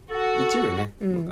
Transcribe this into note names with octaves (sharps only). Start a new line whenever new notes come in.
F#4 A4